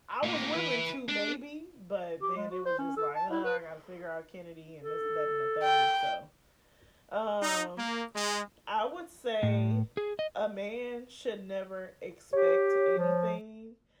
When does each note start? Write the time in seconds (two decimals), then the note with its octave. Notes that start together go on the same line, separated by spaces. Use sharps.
0.23 A2 A#3
0.54 E4 B4
1.09 D4
2.22 G4
2.36 G#3
2.51 F#4
2.66 C5
2.79 C#4
2.97 A4
3.15 A5
3.31 E4
3.44 B4
4.80 A4
5.63 G5
7.42 D#4
7.78 A#3
8.14 G#3
9.43 A2
9.97 G#4
10.19 D#5
12.33 G4 C#5
12.98 F3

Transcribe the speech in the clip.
I was willing to maybe, but then it was just like, oh, I gotta figure out Kennedy and this, that, and the third. So, um, I would say a man should never expect anything